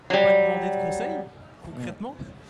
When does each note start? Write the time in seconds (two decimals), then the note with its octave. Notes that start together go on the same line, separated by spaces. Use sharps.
0.10 F#3 G3